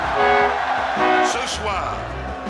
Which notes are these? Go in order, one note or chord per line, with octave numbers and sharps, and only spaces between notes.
B3 G#4 C#5 F#5
B3 D#4 F#4